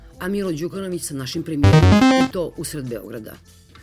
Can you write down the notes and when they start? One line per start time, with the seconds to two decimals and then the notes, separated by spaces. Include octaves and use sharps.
1.64 G2
1.73 D#3
1.82 F#2
1.92 G#3
2.01 C4